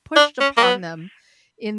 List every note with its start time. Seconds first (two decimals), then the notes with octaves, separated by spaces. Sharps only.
0.16 D4
0.41 C#4
0.57 A#3
0.64 B3